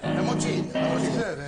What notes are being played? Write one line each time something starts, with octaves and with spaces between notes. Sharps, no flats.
G#2 D#3 F#3 B3 D#4 D5
D#3 F#3 A3 C4 D#5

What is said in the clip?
Ah, no, la mochila. La mochila.